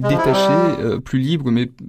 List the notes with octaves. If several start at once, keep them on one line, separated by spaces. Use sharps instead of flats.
G#3
F3
E4
C3
G3